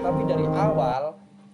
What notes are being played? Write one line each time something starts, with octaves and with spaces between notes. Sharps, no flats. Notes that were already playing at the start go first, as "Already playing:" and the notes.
Already playing: C4 A#4
D#3
D#3
D#3 D#5